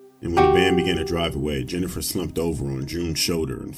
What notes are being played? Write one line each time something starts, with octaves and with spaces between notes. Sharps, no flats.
F#4 G4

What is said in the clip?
and when the van began to drive away, Jennifer slumped over on June's shoulder and